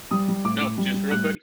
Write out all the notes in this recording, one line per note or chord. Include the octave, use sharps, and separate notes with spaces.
G3 D#6
G3
A2 D6
A2
G3
G3
A2 F#6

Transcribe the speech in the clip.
No, just real quick.